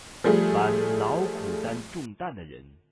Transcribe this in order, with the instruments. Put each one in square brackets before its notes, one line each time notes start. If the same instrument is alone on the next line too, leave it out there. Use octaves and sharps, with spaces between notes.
[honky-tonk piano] F3 G3 A3 G#4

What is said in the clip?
凡劳苦担重担的人，